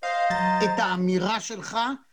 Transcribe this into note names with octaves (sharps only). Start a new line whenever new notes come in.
C5 D#5 F5
F#3 A#5 A6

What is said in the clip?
את האמירה שלך,